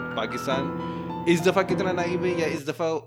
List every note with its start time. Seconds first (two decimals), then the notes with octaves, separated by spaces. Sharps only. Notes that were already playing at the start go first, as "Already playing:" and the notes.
Already playing: E1 E2 B2 B3 D6 F6
0.11 F6
0.31 E6
0.50 F1 F2 E3 B3 B5
0.80 B5
1.09 A5
1.39 F5
1.68 G1 F2 E3 B3 C5
1.98 B4
2.28 C5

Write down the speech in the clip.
पाकिस्तान इस दफ़ा कितना नाइव है या इस दफ़ा